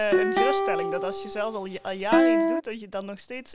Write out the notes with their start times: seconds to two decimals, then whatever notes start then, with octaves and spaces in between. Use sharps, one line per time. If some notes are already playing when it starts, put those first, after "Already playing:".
0.12 F#4
0.37 G4
2.12 E4